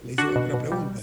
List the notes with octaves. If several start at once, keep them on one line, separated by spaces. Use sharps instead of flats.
D4 F#4
B2
B2
G3